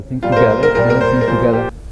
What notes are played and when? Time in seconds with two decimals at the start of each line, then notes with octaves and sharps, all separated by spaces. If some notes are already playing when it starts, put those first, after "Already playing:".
0.23 A#2 G3 F4
0.32 C5
0.36 A#4
0.63 A#4
0.75 A#2 G3 A#4
0.90 A#4
1.01 C5
1.21 A#4
1.27 A#2 F3 C5
1.53 G4